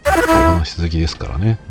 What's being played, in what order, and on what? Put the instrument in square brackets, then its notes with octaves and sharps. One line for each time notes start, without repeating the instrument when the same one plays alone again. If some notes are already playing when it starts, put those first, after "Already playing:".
[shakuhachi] D5
G5
E4
B4
E4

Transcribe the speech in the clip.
お話し好きですからね。